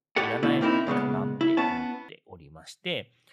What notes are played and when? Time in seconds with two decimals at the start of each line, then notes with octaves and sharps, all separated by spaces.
0.16 A2 G4 A4 F#5
0.43 B2 D3 B3 E4
0.61 A#3 C4 D#4 E4
0.87 A#2 C#3 G#3 B3
1.41 E4
1.57 B3 C#4 A5